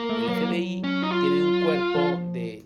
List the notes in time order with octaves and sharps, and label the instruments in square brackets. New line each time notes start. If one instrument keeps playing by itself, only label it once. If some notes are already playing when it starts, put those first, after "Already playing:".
Already playing: [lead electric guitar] A#3
[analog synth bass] A3
F#3
[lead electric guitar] C#4
D#4
F4
[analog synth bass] F3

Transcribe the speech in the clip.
el FBI tiene un cuerpo de,